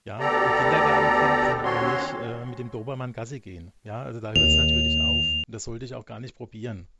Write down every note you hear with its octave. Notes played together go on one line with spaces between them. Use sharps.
D2 B3 G4 A4 D5 A#5
D#2 C4 C#4 F#4 C#5 C6
D#2 F7